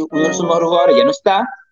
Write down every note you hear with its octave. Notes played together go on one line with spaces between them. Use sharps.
G#1 F#2 C#3 F#3 D#5
D5
C#5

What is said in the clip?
uno de sus mejores jugadores, ya no está,